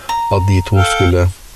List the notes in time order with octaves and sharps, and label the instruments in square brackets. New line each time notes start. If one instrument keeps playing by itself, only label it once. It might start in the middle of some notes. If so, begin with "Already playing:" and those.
[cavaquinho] A#5
[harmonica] A4 F5 G5